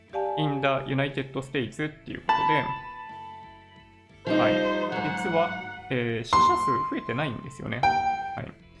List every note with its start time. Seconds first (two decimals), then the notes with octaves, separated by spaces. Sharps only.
0.13 G4 D5 F5 G#5 A5
2.29 A5 B5
4.26 F3 G3 D#4 C5
4.92 G#2 F#3 F#5
6.33 C6
7.83 G5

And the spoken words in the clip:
in the United States っていうことで、はい。実は、えー、死者数増えてないんですよね。はい。